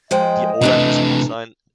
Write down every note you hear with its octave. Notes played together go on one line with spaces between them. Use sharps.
F3 G#3 D#5 G5
C3 E3 A3 D4 A#5